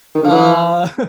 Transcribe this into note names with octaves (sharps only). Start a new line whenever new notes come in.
D#3
D3
E3